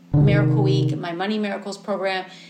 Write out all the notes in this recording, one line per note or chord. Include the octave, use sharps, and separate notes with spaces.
D3
C3 D#3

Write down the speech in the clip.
Miracle Week, my Money Miracles program,